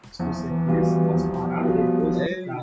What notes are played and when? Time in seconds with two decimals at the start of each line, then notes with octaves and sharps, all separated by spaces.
0.19 E2 F3
0.51 E3
0.66 B2 G3 B3 F4
0.82 E3
1.13 E2 F3
1.60 B2 G3 B3 F4